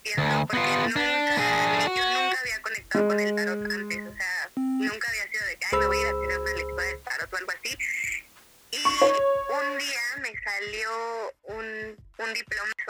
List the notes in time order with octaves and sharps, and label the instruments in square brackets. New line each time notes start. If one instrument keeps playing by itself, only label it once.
[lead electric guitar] D2
B3 F4
D4
D4 G#4
F#4
[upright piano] G#3
[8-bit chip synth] C4
[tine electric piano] C#2 G#4 C5 B5 E6
[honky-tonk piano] C#6
C#5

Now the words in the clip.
pienso, porque nunca, a mí, yo nunca había conectado con el tarot antes, o sea, nunca había sido de que, ay, me voy a ir a hacer una lectura de tarot o algo así. Y un día me salió un, un diploma